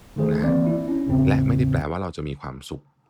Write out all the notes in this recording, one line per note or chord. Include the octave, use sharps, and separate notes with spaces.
D3 D#3 A3 G#4 C5
E3 A#3 C4 D5
E4
C#4 D4
A1 E2 A2 C#3 C4